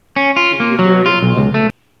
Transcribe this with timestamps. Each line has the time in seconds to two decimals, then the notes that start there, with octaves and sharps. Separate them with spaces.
0.16 C#4
0.36 F4
0.60 A#3
0.79 F#3
1.06 F4
1.23 B1
1.37 C#2
1.54 A3